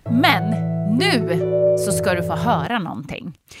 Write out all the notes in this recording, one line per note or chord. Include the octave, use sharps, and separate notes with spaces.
A2 E3 E5
F#5
E5
F#4
A4
B4 D5
D5
F#2 E3 E5